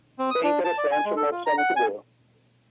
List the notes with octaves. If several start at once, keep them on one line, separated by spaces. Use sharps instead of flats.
C4
D#6
D4
A5
D5
G#5
G#3
A4
F4
A#5
F#5
G#5